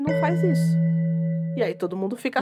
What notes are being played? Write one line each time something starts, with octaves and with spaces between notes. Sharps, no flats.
E3 C#5 B6